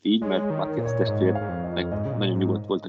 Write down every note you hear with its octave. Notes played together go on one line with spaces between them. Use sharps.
G#3 C#5
C#5
D#3
A#4
A#2
C#5
G#2 D#5
F5
G#2
F2
D#5
G#2 D#5
C#3
A#2
G#2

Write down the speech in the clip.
így, mert Matthias testvérnek nagyon nyugodt volt a